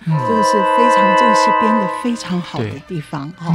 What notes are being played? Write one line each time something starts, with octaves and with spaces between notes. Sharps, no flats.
D#4 B4 C5 A5 B5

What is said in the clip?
嗯，这个是非常这个戏编的非常好的地方哈。